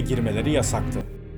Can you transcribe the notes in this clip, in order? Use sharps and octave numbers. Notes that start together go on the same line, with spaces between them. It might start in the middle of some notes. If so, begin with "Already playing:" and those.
Already playing: D#3 C4
G#2
F#1 B3
C#3